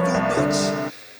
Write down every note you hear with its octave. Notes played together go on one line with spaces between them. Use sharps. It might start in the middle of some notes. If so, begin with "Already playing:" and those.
Already playing: C2 F3 B4 C#5
C2
D3
G3